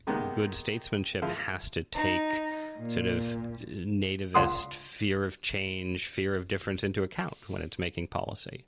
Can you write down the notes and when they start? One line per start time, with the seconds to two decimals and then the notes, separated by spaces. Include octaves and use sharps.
0.07 C3 D#3 G#3 A#3 B3
1.22 F3 G#3 E4 F5
1.94 D#4
2.77 A#2
4.35 C#2 D4 F4 F#5 C6 D#6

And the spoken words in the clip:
good statesmanship has to take sort of nativist fear of change, fear of difference into account when it's making policy.